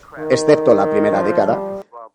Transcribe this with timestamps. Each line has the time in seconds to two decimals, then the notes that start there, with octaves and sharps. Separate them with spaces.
0.18 D#3
1.12 F3
1.43 G3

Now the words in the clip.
excepto la primera década,